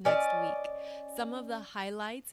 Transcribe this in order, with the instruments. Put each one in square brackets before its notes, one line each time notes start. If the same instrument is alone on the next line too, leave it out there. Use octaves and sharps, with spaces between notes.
[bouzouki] C#4 D5 D#5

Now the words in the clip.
next week. Some of the highlights